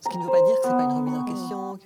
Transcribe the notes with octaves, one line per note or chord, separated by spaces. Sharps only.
A#5
C5
B3
C#6